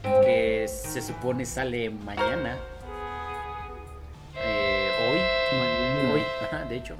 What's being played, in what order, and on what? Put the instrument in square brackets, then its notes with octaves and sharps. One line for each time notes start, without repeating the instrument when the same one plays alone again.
[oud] G2 G#3 C4
B4 C#5
D#3
E3
[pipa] F#4 A#4 C5
[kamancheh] B3 G#4
[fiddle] C5 E5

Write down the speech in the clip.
que se supone sale mañana. Eh, hoy, Mañana. hoy, ajá, de hecho,